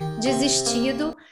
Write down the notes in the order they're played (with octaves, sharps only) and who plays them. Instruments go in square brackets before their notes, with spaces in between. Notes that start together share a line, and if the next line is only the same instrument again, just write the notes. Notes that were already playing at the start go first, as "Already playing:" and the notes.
Already playing: [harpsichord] D#3 G4
C3
A#3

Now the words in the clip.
desistido